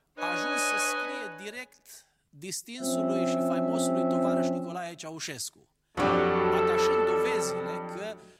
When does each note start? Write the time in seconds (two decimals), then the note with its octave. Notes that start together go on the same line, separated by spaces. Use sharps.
0.18 D4 B4 C#5 D#5 G#5
2.80 F3 C4 C#4 E5
5.97 F2 F#3 D4 F#4 G4 A4